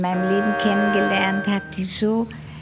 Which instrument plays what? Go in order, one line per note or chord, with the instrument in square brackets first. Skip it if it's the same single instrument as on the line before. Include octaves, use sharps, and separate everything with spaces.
[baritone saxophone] D#3 [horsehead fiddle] G4 C#5 [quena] F5 [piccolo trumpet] G6